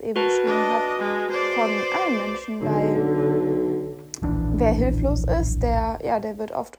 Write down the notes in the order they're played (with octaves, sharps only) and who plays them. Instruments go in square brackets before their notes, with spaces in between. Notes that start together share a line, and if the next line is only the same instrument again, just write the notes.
[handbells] F#4 B4 A5 [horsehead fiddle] A#4
[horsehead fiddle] D4 D#5
G#3
C5 D5
[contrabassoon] B1 [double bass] D3
[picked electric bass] D1 A#1 E3 D4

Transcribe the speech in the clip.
eben beschrieben habe, von anderen Menschen, weil wer hilflos ist, der, ja, der wird oft